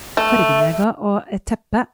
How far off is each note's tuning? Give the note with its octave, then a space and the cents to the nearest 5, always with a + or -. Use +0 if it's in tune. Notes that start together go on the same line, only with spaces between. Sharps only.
A3 +0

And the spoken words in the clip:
Fargene jeg ga, og et teppe.